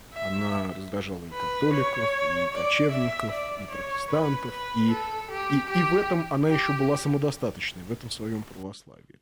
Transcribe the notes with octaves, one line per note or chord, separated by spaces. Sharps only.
E5
B4
C#5
D5
E5
D5
C#5
B4
B4
A4
G4
G4
G4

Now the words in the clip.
она раздражала и католиков, и кочевников, и протестантов, и и, и в этом она еще была самодостаточной, в этом своем православии.